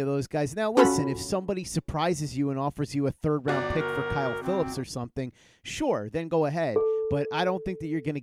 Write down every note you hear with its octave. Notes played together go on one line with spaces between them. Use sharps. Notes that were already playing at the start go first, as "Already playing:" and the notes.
C#4 F4 F#4 A4 B5
G1 F#4 D5
A#4
C4
A4